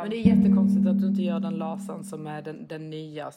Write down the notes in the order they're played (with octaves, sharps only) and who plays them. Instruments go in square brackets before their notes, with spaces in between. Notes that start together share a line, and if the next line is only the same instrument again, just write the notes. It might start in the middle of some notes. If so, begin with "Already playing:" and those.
[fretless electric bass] G3 A#3